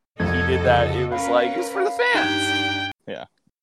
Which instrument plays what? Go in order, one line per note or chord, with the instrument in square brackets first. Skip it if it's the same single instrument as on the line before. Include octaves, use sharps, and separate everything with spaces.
[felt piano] C2 F2 [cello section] A4 D#5 [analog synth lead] G#6
[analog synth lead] C#3
[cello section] C#4 A#4 B4 [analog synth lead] F5 [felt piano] B5
[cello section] G2 D4 G4 [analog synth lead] D#4 [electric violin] G5 [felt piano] F#6 G#6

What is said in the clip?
he did that, it was like it was for the fans. Yeah.